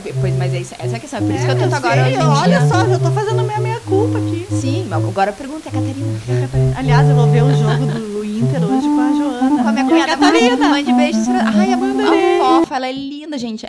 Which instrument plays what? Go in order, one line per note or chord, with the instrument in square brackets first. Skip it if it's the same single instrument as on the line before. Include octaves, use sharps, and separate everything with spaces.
[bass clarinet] C3
B2
G#2
B2
C3
D3
F3
D3
A2
B2
C3
B2
B2
G#2
G#2
A2
A2
G#2
A2
B2
C3
D3
C3
E3
C4
D4
C4
D4
B3
A3
C4
E4
D4
E4
B3
C4
D4
B3
A3
B3
A3
G#3
B3
C4
C4
E4
F4
E4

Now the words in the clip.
Pois, mas é isso, essa é a questão. É por isso que eu tento É, agora sei, hoje em Olha dia. só, já tô fazendo minha meia culpa aqui. Sim, agora a pergunta é a Catarina. E a Catarina. Aliás, eu vou ver o jogo do Inter hoje com a Joana. Com a minha E cunhada. Catarina. Ai, mande beijos pra. Ai, a, Mandarei. a fofa, ela é linda, gente.